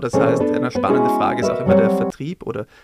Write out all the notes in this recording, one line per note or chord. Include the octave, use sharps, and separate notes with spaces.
B2 E3 A3 C4 C#4 G#4
B3 D4 A4 B4
B3 B4
G#3 B3 C#4 E4 F#4 G#4
F#4 A#4 B4 D#5 E5
F#3 G3 C4 C#5 F#5